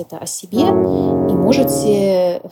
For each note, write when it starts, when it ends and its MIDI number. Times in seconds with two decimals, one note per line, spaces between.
0.55 1.65 42
0.55 0.82 45
0.55 0.82 54
0.87 2.07 34
0.87 2.07 39
0.87 2.07 49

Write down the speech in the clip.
это о себе и можете,